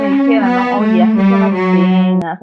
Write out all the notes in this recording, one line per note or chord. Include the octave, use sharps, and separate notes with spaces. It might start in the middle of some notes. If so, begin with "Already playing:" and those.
Already playing: C#4
B3
A3
G3
F#3